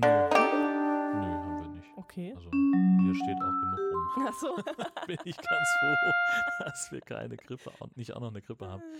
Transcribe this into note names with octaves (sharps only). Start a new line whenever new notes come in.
D3
D#4 G4 A4
D4
C#4
F#3
C#4
F#5
E6
G4
C6
F5